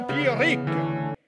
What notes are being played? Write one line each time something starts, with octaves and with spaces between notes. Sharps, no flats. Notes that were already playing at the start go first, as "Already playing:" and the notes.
Already playing: B3
C#3
E3 B3
D3 E3 A3 C#4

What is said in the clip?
pyrique.